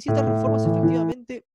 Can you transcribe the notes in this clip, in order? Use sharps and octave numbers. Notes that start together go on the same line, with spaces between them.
A2
A2
A2
E3
E3